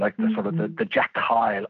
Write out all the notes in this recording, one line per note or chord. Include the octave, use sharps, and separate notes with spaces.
A3
E3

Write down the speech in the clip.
like the sort of the, the Jack Kyle